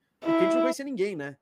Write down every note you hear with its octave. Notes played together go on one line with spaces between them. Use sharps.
E4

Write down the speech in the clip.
e porque a gente não conhecia ninguém, né?